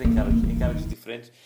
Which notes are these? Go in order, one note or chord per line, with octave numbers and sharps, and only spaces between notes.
A#3
B3
A#3
E3
D#3